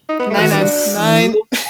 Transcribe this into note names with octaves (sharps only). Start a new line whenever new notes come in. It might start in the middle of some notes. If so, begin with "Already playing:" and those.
D#4
B3
A3
F#4
D4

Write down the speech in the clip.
Nein, nein, nein.